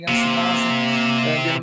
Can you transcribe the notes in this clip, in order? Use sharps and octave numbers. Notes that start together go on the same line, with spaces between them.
C3 A#3